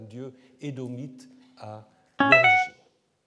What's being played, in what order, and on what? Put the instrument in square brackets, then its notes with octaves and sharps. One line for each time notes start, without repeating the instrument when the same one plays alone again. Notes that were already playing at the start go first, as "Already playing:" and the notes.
[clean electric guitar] C#4
E5
F#5